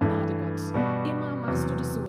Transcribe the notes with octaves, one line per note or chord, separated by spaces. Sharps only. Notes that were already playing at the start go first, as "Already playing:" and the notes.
G2 E3 A3
B2 G3 B3 F#4
E2 C3 F#3